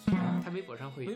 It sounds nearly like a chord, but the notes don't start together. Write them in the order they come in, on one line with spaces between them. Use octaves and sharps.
G#3 F3 B3